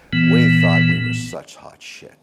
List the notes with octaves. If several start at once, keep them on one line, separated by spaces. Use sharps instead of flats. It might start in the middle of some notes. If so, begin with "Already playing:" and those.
A#2 E3 B3